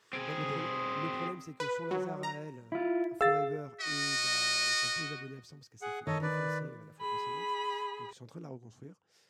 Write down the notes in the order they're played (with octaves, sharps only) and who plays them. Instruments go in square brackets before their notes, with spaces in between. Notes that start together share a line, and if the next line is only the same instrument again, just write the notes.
[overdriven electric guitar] C4 G#4
[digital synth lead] B4
F#3
A#5
[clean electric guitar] E4 F4
[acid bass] G#4 [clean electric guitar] F5 [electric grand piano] E6 A6
[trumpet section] F#4 D#5
[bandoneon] G#4 F#5
[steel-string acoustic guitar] D#3 [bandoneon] A4 C#5 D#5
[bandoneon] B4 D5
[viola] G#4 B5